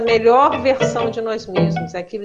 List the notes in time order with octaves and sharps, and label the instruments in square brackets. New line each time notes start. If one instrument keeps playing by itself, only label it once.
[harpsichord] C#5 A5 A#5 D6
A4 D#5 A5 D6
D3 A#3 A#4 B4 E5 B5
C4 G#4 D5
G2 E3 F3 G3 G#3 C#4
F#5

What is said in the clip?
melhor versão de nós mesmos, é aquilo